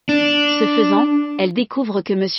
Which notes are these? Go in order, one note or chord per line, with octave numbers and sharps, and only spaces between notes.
D4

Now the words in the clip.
Ce faisant, elle découvre que M.